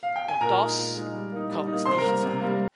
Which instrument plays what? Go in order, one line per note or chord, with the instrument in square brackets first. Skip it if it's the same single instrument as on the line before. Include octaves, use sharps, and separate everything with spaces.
[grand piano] F5
G5
G#5
A#2 A#4 A#5
G#3 D#4
A#2
G#3 D#4
G3
A#3 D#4
G3
A#3 D#4
C3 C5 C6
A#4 A#5
G3 A#3
C3
G3 A#3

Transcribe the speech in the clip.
Und das kann es nicht sein.